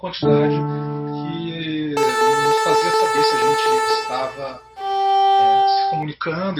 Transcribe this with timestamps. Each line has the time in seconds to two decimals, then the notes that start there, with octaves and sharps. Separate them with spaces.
0.22 D3 A3
1.97 A4 A5
4.80 G4